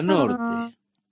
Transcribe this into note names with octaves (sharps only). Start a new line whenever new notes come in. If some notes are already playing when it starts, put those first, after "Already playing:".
D#4
C#4
B3
A#3